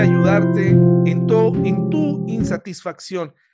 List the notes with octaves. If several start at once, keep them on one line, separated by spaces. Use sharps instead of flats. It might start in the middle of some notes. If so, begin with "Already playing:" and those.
Already playing: C3 F3 C4 C5
E4
C3 F3 C4 F4
E3 G#3 C#4 G4
E3 G#3 C#4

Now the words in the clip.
ayudarte en, en tu insatisfacción,